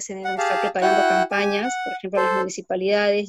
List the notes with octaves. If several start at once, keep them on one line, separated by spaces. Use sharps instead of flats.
F#5
G4 G#4 F5 A5
E4 F#4 F#5 G5 F#6
G4 G#5
F#5
A4 C5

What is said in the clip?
se deben estar preparando campañas, por ejemplo, las municipalidades